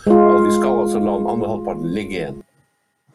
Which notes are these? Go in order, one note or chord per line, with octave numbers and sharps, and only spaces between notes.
G#3 F4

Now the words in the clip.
er at vi skal altså la den andre halvparten ligge igjen.